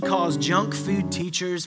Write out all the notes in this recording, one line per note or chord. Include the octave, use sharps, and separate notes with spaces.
G3 C#4 C#5
D3
D3
F#2